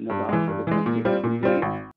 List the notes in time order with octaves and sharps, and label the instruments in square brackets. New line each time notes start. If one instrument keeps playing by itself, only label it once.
[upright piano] G2
E3 G#3
G2
E3 G#3
A#2
G3 C4 F4
A#2
G3 C4 F4
G#1